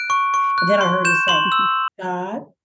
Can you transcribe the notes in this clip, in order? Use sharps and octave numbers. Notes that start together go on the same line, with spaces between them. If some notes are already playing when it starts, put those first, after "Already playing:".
Already playing: F#6 D7
C#6
C#6
F#6
C6
G6 E7
C6 F#7
E6